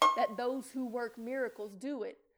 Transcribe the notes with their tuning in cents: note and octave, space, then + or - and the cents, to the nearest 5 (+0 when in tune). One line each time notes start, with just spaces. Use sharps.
C6 +45